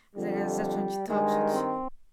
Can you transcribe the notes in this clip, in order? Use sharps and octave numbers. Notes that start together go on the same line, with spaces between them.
F2 D3 F3 G3
G2 D#3 G#3
C4